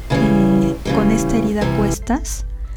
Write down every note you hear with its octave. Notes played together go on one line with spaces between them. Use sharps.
C#3 E3 G3
C#3 E3 G3
C3 E3 G3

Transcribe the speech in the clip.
eh, con esta herida a cuestas